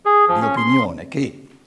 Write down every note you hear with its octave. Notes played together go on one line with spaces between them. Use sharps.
G#4
F3
C#4
C6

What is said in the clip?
di opinione che